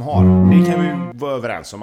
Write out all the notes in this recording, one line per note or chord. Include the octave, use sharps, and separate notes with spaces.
F#2
F3